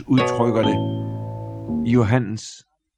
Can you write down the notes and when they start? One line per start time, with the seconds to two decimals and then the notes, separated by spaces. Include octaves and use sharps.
0.17 B2 C#5
0.63 A1 A5 G7
1.68 D#2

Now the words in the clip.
udtrykker det i Johannes